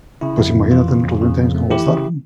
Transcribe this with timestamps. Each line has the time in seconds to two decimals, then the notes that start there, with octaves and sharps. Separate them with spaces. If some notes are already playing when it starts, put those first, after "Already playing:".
0.21 C#3 E4
0.38 F2
0.55 F2
0.71 E3 F4
0.88 C#3
1.05 F2
1.21 C#3
1.37 F2
1.55 A3
1.70 E3 E4 G4
1.87 C#3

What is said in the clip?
pues imagínate en otros 20 años cómo va a estar.